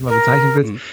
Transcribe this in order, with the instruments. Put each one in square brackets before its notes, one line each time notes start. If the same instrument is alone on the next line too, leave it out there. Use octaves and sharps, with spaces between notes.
[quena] A#4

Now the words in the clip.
immer bezeichnen willst,